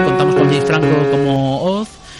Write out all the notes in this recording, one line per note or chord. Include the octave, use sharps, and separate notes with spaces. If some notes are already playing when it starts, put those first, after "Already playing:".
Already playing: F#3 F#4
C#3
C#3